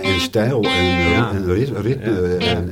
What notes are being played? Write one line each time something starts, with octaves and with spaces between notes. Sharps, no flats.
C4
C4
A#3